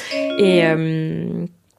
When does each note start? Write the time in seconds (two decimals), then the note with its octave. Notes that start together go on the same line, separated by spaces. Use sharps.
0.11 C#4 C#5 D#5
0.30 F4
0.50 A3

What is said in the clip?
Euh,